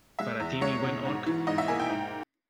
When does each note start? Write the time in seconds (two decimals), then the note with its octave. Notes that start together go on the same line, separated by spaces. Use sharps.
0.19 G#3 E5
0.40 E2
0.61 G#3 C#5
0.83 B2
1.05 G#2
1.26 E3
1.47 G#2 D#5
1.58 E5
1.68 A#3 G#5
1.80 G5
1.89 G#2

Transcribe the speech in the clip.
Para ti, mi buen Orc.